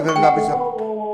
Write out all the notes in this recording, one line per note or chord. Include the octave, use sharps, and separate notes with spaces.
C#6
G5
F#5